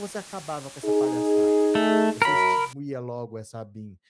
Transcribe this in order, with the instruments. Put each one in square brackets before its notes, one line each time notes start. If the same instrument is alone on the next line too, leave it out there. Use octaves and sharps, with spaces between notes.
[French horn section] D#4 G#4
[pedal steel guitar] A3
[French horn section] F#2 [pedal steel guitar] A#4 B5